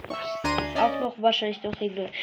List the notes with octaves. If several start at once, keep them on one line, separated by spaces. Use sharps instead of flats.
E5 C#6
D2 D4 G#5 A#5 C6 D#7
C#4 D5 D#5